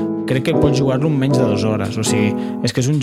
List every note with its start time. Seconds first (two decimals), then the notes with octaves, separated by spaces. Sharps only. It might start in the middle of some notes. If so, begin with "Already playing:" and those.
Already playing: A2 E3 G#3
0.52 D3 F#3 B3 D#4 G4
1.29 D3 G3 B3 E4
2.05 B2 G#3 B3